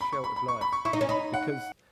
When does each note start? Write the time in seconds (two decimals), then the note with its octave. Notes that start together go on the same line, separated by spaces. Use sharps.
0.01 B5
0.12 C#6
0.24 B5
0.36 B5
0.48 C#6
0.61 B5
0.72 C#6
0.85 E4 C#6
0.93 D#4
1.01 C#4
1.09 D#4 B5
1.34 F#5